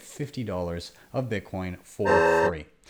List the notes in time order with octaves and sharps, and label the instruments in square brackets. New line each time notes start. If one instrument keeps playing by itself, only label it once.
[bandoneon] E2 [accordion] C5 A5 A#5